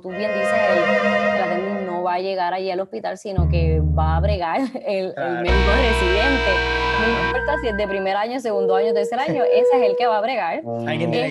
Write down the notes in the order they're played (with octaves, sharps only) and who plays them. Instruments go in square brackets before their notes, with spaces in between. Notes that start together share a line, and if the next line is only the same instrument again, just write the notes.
[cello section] G#3 B4 C5 D#5 F5
[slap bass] D#2 C#3
[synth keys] B1 [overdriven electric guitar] E4 F#4 [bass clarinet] A#4 [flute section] B5 G6
[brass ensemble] A#4
B4
A#2